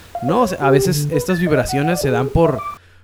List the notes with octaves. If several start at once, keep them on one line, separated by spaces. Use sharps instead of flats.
F5
C#5
G4
D3
B4
A6
D#5
F#5
D5
G#4
E5
D6